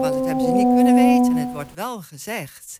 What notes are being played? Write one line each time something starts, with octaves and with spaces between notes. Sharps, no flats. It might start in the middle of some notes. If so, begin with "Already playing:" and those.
Already playing: C4
B3